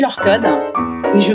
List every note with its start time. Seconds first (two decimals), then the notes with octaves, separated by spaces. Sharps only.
0.18 F#2 C#5 E6 F#6
0.42 D4 D#4 G#4 A4 C5 F#5
0.75 E2 B3 C#6 D6
1.04 C#4 D#4 F#4 A#4 B4 C#5